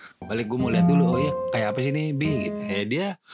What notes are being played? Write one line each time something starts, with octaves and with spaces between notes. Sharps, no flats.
G5
G#3
F3
C5
G#3